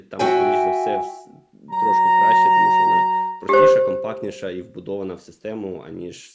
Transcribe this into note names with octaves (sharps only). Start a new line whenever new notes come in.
F#4 E5 G5 G#5
F#3 A#5
G4 C5